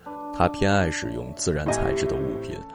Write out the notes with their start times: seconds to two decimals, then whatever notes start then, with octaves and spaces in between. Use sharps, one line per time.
0.06 D4
1.66 A2 C3 G4 D#5 G#5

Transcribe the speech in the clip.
他偏爱使用自然材质的物品，